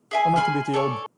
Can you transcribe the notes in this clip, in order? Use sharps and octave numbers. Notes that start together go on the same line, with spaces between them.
G#4 E5 G#5
G#5 B5 C6 F6
A4 C#5 D5 C#6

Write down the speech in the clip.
Om jag inte byter jobb.